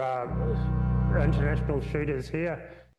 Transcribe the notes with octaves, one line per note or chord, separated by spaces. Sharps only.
B1 D#3